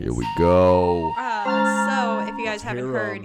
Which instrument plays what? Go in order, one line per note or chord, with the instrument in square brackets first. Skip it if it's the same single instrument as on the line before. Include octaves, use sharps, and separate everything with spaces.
[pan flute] A#5
[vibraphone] G#3 C#4 [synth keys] C5 F6 A6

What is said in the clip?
Here we go. Uh, so if you guys Let's haven't hear heard 'em.